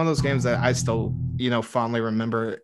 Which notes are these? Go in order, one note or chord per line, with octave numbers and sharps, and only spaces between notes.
F1 B2 E3 F3